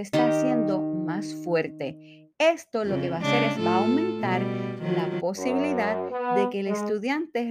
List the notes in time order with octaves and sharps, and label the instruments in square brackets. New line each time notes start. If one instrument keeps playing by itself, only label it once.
[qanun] D#3 G4 D#5
[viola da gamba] F2 C#3
C#3 G#3 D4
A2 F4 A4
B2 G3
D#3 F3 F#3
[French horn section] F#2
B3
G#3